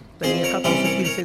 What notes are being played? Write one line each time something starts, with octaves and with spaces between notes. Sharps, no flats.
F2 G#4 C5
A#4 C#5
C3 E3 G3 C#4 G4 A#4
A#4 C#5
A#4 C#5